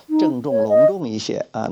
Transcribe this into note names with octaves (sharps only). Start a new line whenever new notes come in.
D#4
C#5
D#5